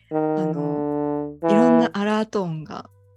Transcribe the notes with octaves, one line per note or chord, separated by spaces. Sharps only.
D#3
D3
E3